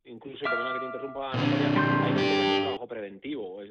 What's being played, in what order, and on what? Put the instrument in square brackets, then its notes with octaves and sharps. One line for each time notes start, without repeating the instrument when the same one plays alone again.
[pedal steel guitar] E5 D6 F6
[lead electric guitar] A#2 D3
[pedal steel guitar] G3 C6 G6
[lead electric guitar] G2 G4